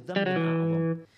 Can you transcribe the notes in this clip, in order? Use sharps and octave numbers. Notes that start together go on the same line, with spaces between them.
G3
F#3
E3